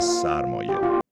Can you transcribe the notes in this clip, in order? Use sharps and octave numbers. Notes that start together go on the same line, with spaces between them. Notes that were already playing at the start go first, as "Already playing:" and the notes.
Already playing: F4
G4
F4